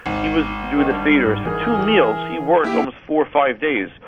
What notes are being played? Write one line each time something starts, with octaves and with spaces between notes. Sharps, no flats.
G#1
D#3
G3 D4
G#2
E3 G#4 A#4
A#3 E4 G4